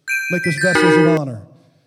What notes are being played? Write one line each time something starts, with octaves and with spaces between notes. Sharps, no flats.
G6 D7 D#7
B6
G6 A6
D#4 F#4 A#4 B6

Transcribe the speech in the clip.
Make us vessels of honor.